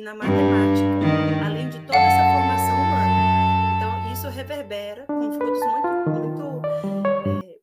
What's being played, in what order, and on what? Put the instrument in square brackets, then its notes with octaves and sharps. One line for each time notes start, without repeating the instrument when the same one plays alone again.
[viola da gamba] G2
D#3
[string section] F#2 [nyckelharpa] A4 [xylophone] F5 F#5
[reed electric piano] D4
B4
A5
F4
D#3
D5
G3
C#5
G2